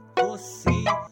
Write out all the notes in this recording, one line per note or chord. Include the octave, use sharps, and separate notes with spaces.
F#4 B4 F#5
F2 B2 F3 C6 C#7 D#7
D#5 E5 G#5 B5 C6 D6